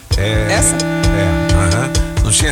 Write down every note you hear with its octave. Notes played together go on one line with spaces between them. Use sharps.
E3 D4